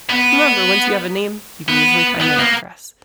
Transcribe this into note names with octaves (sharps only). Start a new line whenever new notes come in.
B3
B3
B3
A#3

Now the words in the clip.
Remember, once you have a name, you can usually find an address.